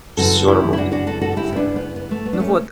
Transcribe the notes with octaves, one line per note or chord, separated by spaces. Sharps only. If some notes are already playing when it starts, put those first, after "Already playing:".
F#2 C#3 E3 F#4 A4
A4
E4 G4
E4
D4 F#4
D4 F#4
F#4 A4
F#4 A4
F#4
E4 G4
E4
B3 D4
B3
B3
A3
B3
D4
A3 C#4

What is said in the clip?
все работает. Ну вот,